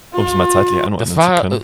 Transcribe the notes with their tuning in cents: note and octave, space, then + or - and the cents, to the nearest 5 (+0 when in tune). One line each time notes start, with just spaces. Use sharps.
F4 +35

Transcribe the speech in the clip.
Um es mal zeitlich einordnen Das war zu können.